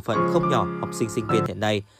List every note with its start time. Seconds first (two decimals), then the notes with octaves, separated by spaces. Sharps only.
0.13 C#3 F3 G#3 C#6
0.43 D6
1.29 D3 F3 E6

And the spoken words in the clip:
phận không nhỏ học sinh sinh viên hiện nay